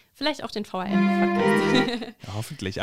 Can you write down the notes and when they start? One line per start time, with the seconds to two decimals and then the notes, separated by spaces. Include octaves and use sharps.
0.86 G3 F4
1.37 D#3 G#3 G4 A#4 B4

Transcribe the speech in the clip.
Vielleicht auch den VRM-Podcast. ja, hoffentlich.